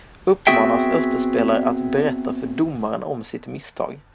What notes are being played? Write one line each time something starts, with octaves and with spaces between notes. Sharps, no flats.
B3 C4 F#4 G#4 E5 G5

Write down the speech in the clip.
uppmanas Österspelare att berätta för domaren om sitt misstag.